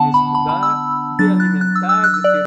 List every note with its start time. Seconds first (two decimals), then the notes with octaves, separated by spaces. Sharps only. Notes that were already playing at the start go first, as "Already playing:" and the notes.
Already playing: D3 B3 D4 F#5 A5
0.14 B5
0.35 B5
0.49 B5
0.63 E6
1.19 F#3 D4 A6
1.40 F#6
1.61 F#6
1.76 E6
1.89 E6
2.04 F#6
2.14 E6
2.24 D5